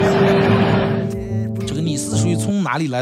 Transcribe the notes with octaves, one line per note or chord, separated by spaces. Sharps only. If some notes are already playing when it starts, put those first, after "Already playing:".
Already playing: G3
G3
A2
G3
G3
A2
G3
D4
A2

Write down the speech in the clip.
这个你是谁？从哪里来？